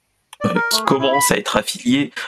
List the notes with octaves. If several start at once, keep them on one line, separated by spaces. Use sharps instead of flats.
D5
A#4
A3
G#4
E4
B5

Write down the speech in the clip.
euh, qui commencent à être affiliés,